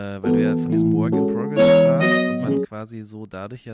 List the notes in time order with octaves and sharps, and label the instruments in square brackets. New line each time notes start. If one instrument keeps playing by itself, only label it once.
[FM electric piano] E3 B3 F#4 A4
A2 E3 A3 E4
G#3 C#4 F#4 A4
[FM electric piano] E3 G#3 B3 E4 [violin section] C#5
[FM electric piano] F#3 B3 F#4 [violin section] D#5
[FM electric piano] F#3 C#4 G#4